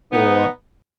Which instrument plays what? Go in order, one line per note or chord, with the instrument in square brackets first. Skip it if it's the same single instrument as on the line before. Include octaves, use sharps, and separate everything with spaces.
[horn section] B3 D#4